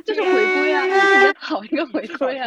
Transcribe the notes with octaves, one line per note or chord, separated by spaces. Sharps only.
F#4
G4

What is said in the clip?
就是回归啊，就是就是你在跑一个回归啊。